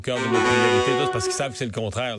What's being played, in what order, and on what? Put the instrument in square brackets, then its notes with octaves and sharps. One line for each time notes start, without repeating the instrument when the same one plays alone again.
[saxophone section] C3
[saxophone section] A2 [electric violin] F#4
[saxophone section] B2
[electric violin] F#4